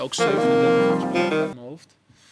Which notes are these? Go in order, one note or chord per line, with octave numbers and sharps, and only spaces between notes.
F3 A#3
D#3 G3
A#3
C3
C3
F3
G3
F3
F3
F3 G3
D#3